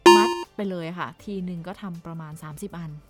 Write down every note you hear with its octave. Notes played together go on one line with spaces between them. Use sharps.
F4 A#5